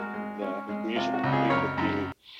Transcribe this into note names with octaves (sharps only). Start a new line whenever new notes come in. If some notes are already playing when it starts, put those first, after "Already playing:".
Already playing: G#3 F#4 A#4
G#3
C#4
G#3
C3 F4
F#4
C#2
F4 G#4
F#2 A#4 C#5
F#2